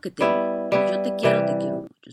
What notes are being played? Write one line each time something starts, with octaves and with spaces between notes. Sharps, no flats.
G3 B3 E4
G3 B3 E4
C3 E3 G3